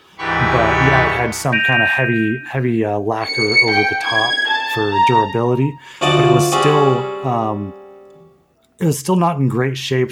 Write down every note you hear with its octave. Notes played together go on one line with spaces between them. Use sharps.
D2 G#2 E3 G4 B5 C#6
G6 A#6 D7 D#7 F7
C#7
G5
G#6
A5
A#5
D2 F3 F#4 D5 D#5 A5
G3 C4 C#4 F#4 G#4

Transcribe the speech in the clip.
But yeah, it had some kind of heavy, heavy uh, lacquer over the top for durability, but it was still, um, it was still not in great shape.